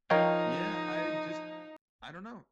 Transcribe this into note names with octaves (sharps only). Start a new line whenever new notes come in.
F3 D#4 A#4 C#5 D#5 F5 G5